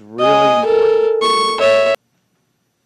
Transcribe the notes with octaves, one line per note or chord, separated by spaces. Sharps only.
D#5 G#5
A4 A#4
C#6
C#5 E5